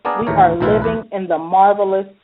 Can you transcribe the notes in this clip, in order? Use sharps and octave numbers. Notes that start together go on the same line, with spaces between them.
A#3 B3 D4 G#4 A#4 D5
D#2 A2 E3 A3 A#4 C#5
B1 A2 E3 E4 F4 B4
E2 B4